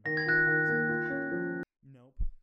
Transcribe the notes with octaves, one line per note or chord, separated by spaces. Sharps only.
D#3 A#6
G#6
F4 F#6 A#6
D#3
A#3
F4
C#4
F3